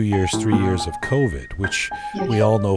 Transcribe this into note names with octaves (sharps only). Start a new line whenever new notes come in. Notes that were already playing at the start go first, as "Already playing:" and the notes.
G#5
A2
A#2
G#5
A#6
G6
G#5
G4
D5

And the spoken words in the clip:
years, three years of COVID, which yes. we all know